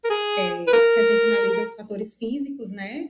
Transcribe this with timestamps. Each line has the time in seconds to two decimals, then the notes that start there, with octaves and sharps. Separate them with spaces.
0.04 A#4
0.10 G#4
0.67 B4
0.73 A#4